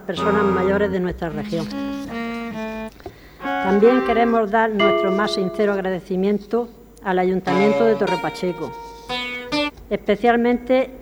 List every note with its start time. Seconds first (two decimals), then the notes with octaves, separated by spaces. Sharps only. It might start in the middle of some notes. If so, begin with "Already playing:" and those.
0.17 F2 C#3 G3 A#4 D#6
1.30 G#3
1.71 C#4
2.09 A#3
2.55 A3
3.40 C#4 F#5
3.83 C4 G4
4.79 F4 G#4 E5 D6 C7 F#7
7.47 C#3
8.07 A#4
9.09 B3
9.52 D4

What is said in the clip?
personas mayores de nuestra región. También queremos dar nuestro más sincero agradecimiento al Ayuntamiento de Torrepacheco, especialmente